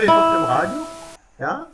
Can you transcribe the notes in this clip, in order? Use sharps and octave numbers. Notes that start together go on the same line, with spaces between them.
E4